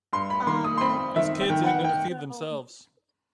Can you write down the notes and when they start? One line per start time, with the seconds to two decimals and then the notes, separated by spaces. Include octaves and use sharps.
0.13 G2 C6
0.30 B5
0.47 D#3 C6
0.64 D#6
0.78 C6
0.81 C4 B5
1.16 D#3 E5
1.50 D#3 G5
1.66 F#5
1.84 G5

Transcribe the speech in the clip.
um These kids ain't going to feed themselves.